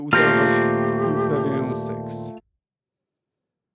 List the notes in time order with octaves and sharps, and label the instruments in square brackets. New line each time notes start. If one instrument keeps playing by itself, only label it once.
[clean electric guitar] D#2 A#2 C4 [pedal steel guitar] A3 F4 F6 [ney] G4